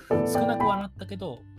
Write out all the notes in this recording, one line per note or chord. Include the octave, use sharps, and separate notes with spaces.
A2 E3 B3 A4 D5
D5 G5
G5 B5